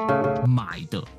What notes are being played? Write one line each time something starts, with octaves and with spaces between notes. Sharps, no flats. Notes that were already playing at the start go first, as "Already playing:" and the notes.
Already playing: A3
C#3
C#3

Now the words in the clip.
买的，